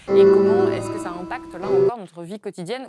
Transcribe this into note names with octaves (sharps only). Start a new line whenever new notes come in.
A2 G3 C4
F#4
E4
F#4
E4
D#4
E4
C3 F#3 B3